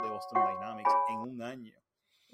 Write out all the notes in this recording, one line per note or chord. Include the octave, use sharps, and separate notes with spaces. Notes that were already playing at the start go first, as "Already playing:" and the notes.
Already playing: F#4 C#5 F#5 C#6
F#4 C#5 F#5 C#6
G#4 C#5 G#5 B5